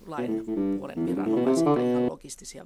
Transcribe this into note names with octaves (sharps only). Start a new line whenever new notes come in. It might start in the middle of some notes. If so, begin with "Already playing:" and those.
B2
A2
A2
G2
E2
F2
G2
A2
B2
C3
E3
D3
B2